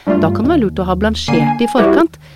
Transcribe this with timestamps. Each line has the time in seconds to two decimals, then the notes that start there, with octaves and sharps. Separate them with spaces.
0.07 G2 G3 A3 F4
0.44 D#2
1.28 D3 A#3 G#5 C7 D#7
1.47 G#5
1.77 G3 E4 F#4 G4 B4